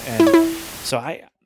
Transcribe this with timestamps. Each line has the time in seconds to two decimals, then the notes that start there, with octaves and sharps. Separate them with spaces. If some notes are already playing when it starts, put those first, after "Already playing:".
0.20 E4
0.27 C#5
0.34 E4